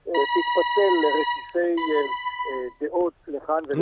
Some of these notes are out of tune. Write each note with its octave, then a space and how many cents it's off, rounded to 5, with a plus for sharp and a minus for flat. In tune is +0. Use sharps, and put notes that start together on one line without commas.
B5 -35
B5 +5